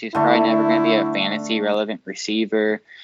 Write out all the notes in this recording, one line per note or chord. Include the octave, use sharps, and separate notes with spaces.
D3 A3 E4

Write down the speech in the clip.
He's probably never going to be a fantasy relevant receiver,